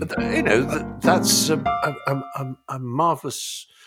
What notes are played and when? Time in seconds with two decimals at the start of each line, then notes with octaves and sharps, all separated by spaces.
0.17 G1 A#3
1.04 A2 C3 G3 G#3
1.66 F5 D6 E6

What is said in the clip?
but th- you know th- that's a, a, a, a marvelous